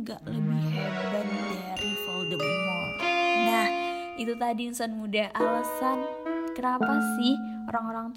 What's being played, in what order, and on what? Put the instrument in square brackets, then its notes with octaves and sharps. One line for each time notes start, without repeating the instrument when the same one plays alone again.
[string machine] D#3
A#4 B4 C#5 E5 F#5
G3 G#3 D#4 F5 C#6 C#7
[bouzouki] F#3 G#4 [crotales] F7
[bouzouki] G#3 D5 [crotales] D#6 D7
[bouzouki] C#4 [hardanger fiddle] F4
[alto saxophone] D#4 [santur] B4
[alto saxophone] E4
[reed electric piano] A3 F#5 F6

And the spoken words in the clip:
nggak lebih hebat dari Voldemort. Nah, itu tadi insan muda alasan Kenapa sih orang-orang